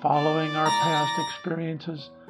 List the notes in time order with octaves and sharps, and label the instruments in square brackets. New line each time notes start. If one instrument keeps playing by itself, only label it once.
[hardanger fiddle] D5
[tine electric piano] A#5 [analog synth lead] A#6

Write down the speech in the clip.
following our past experiences,